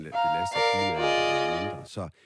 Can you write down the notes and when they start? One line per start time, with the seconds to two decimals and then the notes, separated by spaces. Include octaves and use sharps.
0.12 F5 A#5
0.53 A#4 D5 F5
0.96 F4 G#4 D5 D#5